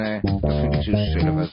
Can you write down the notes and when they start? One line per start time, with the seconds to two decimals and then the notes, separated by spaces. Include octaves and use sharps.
0.24 G2
0.43 D2
0.93 G#2
1.07 D#2
1.22 D#3